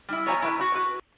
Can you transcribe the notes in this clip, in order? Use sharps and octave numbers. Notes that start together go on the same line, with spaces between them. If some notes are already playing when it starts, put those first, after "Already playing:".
G3 E4
B2 C#5 G#5 A#5
E4 B4
F#4
B4